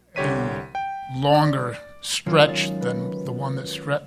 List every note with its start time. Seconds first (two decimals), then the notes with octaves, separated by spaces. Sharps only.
0.16 C2 D3 G4 C#5 B6 D#7
0.75 G5
1.33 D5
2.26 D#3 F#3 G#3 C#4 F4
2.49 A6
2.81 B4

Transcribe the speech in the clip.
a longer stretch than the one that, stre-